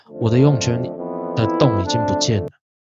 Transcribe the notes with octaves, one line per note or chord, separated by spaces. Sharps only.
F2 D3 F3 A3
F2 E3 B3
E4
F2 D3 A3 C4 D4